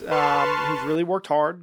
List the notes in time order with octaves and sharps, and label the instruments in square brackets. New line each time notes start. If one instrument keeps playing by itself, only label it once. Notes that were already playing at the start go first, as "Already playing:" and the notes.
[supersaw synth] B4 A5 C6 C#6 F6